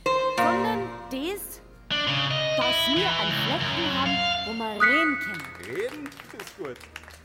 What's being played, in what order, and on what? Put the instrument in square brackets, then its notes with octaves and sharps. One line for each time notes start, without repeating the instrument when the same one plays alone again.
[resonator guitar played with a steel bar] C5
A#2
[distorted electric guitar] D4
C#3
D#5
E4
E3
C#2
F#2
F5
[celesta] D#6 F#6 B6 C#7